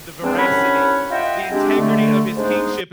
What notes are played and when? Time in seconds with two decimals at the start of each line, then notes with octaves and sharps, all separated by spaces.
0.23 E2 F3 G#3 C4 D4
0.37 C2 C#4 D4 C#5 F#5 B5
1.11 F4 D#5 E5 F#5 G5
1.51 G#3 C4 D4 G4
1.78 D3 A3
2.36 G#2 G#3 B3 D4 D#4 C5